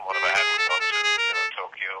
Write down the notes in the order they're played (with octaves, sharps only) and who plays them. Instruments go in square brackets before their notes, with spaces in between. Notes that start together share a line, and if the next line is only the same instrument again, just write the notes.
[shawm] G4
G#4
A4
A#4
A4
G#4
G#4
A#4
A4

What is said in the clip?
What if I hadn't gone to you know Tokyo?